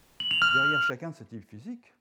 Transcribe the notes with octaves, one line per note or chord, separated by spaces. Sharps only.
F#7
F7
F6